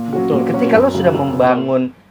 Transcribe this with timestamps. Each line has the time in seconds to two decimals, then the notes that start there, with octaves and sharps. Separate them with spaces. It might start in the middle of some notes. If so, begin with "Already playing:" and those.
Already playing: A#2
0.13 F#3 C#4 F#4
0.33 A#2
0.54 F#3 C#4 F#4
0.74 F#2
0.94 C#3 F#3
1.14 F#2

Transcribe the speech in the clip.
betul Ketika betul. lo sudah membangun